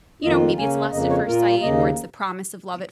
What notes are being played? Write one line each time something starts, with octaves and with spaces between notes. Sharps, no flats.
F2 D#3 A#3 F4 D#5
C#3 A#3 C#4 G#5
F2 C#3 A#3 D#5
C#5
A#2 A#3 F4 A#4
D#2 C#3 A#3 D#5